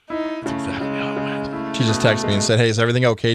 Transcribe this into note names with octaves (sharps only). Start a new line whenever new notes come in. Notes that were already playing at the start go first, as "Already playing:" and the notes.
D#4 E4
C#3 A3
C#3 G#3
C#3
A3 E4
B2
G#3